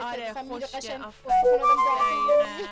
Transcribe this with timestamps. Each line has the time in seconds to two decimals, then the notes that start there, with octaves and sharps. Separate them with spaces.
1.30 F#5
1.44 B4
1.62 D6
1.77 C6
1.99 D6
2.28 D5